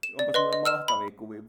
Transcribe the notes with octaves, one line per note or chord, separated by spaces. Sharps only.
E7
D5
B4 D#5 C6
D#5
E6 F6 E7
B5